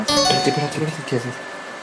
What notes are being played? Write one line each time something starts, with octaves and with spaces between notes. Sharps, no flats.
D4
C#5
F#5